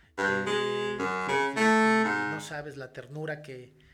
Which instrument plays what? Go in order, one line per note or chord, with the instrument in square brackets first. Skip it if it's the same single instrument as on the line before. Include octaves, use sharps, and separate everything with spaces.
[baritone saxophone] G2
G#3
F#2
C#3
A3
G#2